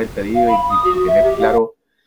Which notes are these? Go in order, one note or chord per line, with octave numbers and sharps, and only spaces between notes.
F5
B5
D#6
F#4
E5
G4
F5